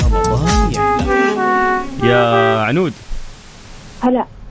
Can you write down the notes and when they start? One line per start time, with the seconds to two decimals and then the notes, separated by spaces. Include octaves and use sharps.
0.12 A4
0.43 G#4
0.76 G#4
1.07 G4
1.38 F#4
2.01 G4
2.31 G4